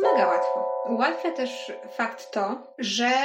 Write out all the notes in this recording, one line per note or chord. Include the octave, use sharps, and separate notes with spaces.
C5 C#5 E5 F#5 A5 B5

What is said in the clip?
mega łatwo. Ułatwia też fakt to, że